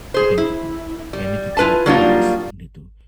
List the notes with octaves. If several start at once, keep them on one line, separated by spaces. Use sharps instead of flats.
G#4 C5
E4
G3
E4 F4 B4 G#5 A5
F#3 G3 A#3 D4 D#4 F4